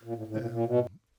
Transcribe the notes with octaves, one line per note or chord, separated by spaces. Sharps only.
A#2
A2
A2
A#2
A#2
B2